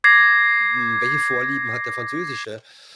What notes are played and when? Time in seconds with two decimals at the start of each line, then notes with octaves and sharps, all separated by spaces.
0.04 D6 G#6 A#6 C7